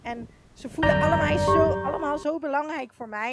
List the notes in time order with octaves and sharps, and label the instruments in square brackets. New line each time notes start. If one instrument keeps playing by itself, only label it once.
[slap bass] G1 F2 F#3 [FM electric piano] D5 A#5 G6
[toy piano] G4